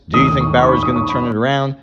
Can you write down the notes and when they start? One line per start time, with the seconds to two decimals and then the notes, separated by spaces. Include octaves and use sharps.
0.13 D#2 D#3 A3 D#6
0.41 C#6
0.59 C#6
0.68 B5
0.83 D#6
0.96 C#6
1.09 B5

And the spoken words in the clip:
Do you think Bauer's going to turn it around?